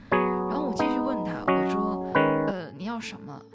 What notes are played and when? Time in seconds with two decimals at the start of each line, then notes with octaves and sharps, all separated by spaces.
0.11 F#3 B3 G#4 C#5
0.79 G#3 B3 D#4
1.47 F#3 C#4 F#4 D#5
2.15 D#3 G#3 C#4 B4